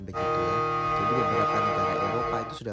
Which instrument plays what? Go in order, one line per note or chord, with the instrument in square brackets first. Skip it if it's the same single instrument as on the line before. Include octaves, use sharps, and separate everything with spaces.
[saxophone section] A#2 D#3 [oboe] D#6